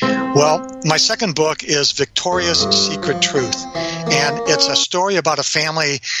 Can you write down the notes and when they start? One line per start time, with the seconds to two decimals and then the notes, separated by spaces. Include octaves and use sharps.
0.02 C4
2.32 F2
2.60 G2
3.02 F3
3.37 C4
3.75 E3
4.07 A#3
4.46 C#4